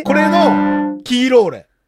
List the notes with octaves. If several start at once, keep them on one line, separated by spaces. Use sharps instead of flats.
F3 G3 D4